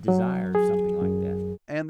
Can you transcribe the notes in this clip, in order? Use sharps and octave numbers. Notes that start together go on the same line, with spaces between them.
F#3
G#4
F#2